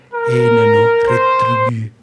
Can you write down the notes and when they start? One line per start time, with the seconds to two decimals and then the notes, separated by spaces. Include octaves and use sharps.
0.14 A#4
1.08 C5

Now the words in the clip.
et ne nous rétribue